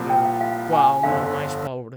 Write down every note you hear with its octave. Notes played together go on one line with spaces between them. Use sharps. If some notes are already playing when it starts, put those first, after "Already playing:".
Already playing: C2 A#2 F3 C4
G5
F5
F5
G#5
G1 F2 D3 F5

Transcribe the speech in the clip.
uh, com a alma mais pobre